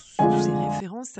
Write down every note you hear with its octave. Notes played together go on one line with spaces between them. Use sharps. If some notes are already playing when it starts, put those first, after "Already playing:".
F2 D3 G#3 D4 F4 G#5